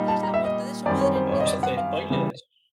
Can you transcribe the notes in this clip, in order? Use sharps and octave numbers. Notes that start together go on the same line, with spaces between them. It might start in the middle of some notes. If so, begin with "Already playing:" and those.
Already playing: A#2 G3 A#3 D#4
A5
A#5
E5
D#5
F#2 D#3 G3 C4 D5
C#5
C5
C#5
D#5
D5
F#5
F5
C#3 E3 G3